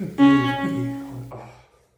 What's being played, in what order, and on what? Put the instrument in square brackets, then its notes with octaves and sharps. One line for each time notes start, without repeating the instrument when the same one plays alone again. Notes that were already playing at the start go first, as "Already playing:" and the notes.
[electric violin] C#4